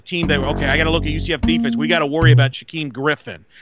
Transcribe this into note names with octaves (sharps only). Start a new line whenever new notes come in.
F#1
A#3
B2